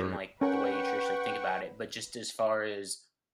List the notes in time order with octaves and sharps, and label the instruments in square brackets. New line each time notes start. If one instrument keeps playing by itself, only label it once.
[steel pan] C#4 A#4 [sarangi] B4 [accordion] F#5 G5 C#6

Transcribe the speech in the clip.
in like the way you traditionally think about it, but just as far as